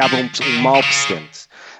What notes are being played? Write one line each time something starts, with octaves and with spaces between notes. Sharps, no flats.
F3
D#3
C#3